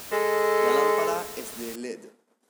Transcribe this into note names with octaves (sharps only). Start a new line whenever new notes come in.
G#3 A4